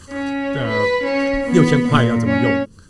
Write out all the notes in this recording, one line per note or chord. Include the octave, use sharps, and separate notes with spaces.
C#4
B4
C#4
B3
A#2
C#4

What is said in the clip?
呃六千块要怎么用，